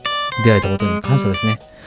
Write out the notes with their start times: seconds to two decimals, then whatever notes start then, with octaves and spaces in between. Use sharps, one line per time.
0.06 D5
0.32 C5
0.64 G3
0.80 G#3
1.05 G3
1.34 D5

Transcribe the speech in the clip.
出会えたことに感謝ですね。